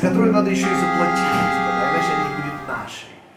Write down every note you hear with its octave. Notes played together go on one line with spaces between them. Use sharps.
F#3 C4
G4 G#4 F5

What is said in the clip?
которые надо еще и заплатить, господа, иначе они не будут нашей.